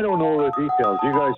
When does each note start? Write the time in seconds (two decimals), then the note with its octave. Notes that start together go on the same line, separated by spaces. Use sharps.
0.09 A5
0.24 F5
0.39 E6
0.53 D#6
0.69 F#5
0.84 D#6
0.99 A5
1.13 B5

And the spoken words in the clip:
don't know the details. You guys